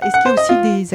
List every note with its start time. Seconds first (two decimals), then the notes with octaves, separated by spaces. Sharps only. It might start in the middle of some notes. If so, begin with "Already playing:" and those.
0.02 F#5
0.14 F#5
0.26 C5
0.37 D#5
0.49 F4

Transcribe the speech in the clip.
Est-ce qu'il y a aussi des